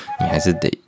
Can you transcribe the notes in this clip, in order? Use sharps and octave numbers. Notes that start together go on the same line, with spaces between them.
G#5
F#5
D5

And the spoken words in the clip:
你还是得。